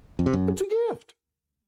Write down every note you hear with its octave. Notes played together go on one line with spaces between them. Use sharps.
F2
C3
F#2